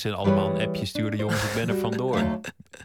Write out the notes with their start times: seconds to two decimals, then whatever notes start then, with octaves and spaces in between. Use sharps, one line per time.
0.24 E3 G3 G#4 B4 C#5
0.95 D4
1.19 C5
1.68 G3 F#4
2.13 D#2 D3 F#3 A3 F5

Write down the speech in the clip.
ze allemaal een appje stuurde. Jongens, ik ben er vandoor.